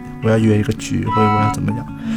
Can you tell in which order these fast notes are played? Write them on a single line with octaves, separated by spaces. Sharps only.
B5 E6 F#5 F6